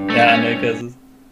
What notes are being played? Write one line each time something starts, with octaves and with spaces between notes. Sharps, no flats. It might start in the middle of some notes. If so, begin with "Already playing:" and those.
Already playing: G2
A3
C#4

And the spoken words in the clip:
Ja, Anelka ist es.